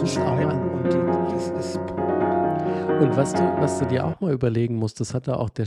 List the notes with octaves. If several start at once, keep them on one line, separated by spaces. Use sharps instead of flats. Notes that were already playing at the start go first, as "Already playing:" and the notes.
Already playing: F#2 C#3 C4 D#4
F#2
F#2
F3
F3 C4
F#2 F4 G#4
F3
F#2
F#2
F#2 F4 G#4
D#4 F#4
F#2 F4 G#4
F4 G#4
D#3
F#3
D#3 F#4 A#4
F#3
F#2 F4 G#4
F#2
F#2